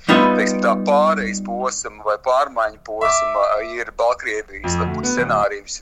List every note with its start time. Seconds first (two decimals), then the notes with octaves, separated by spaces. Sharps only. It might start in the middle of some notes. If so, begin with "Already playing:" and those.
0.09 G3 B3 D#4 F4 B4 E5
3.01 E5 D6
4.64 F2
4.86 D2
5.03 B3
5.18 D1